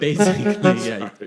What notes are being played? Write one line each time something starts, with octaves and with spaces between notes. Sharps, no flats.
G#3
F#3
G#3
F#3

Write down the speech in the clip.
basically, yeah.